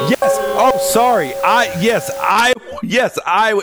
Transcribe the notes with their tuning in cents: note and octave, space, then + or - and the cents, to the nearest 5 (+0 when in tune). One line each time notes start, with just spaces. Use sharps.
C#5 -15 G5 +0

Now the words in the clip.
yes. Oh, sorry. I yes, I yes, I.